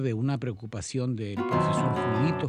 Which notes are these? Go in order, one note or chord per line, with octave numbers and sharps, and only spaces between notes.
B3 F4 F#4
F2 B2 D#3 F#3 E5 C6
B2 B3 D4
F#2
D4 A5 D6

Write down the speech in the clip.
de una preocupación del profesor Julito